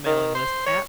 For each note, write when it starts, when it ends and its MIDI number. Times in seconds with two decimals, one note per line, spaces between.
0.06 0.31 51
0.35 0.61 72
0.67 0.80 73